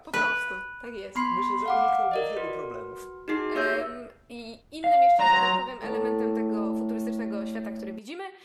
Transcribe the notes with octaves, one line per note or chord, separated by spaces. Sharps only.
B4
B3 B5 C6 C7
F5 F#5 D6
A#4 D5 D#5
F#4 B4
D#4 F#4 G#4 C7
A#3 G4 C#5 E5 E6 G6
F5
F#3 A#5 C6
A2 A5 A#5 D6